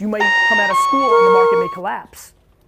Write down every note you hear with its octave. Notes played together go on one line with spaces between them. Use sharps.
A#5
C#6
A#4